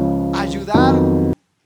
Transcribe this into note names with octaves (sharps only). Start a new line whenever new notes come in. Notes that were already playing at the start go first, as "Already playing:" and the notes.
Already playing: C#2 C#3 F3
F2 D#3 F#3 B3